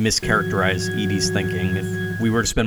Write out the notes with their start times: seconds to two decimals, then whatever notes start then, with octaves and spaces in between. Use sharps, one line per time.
0.22 G#2 D#3 F3 F#3 F#4 G#6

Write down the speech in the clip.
mischaracterize Edie's thinking. If we were to spend